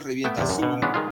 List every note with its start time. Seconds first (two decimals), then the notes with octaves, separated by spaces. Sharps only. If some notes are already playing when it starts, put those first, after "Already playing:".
0.24 A3 B3 E5 G5
0.38 E2 C3
0.49 F#2
0.62 B2
0.82 E3 G#3 B3 C#4 D4 F4
0.94 D#3 G#3 F4